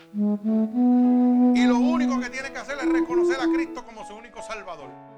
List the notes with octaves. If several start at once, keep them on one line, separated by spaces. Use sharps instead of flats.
G#3
A3
B3
E4
F4
E4